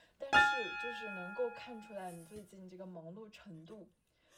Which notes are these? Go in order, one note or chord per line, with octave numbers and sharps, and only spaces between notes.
G#5 F6 A6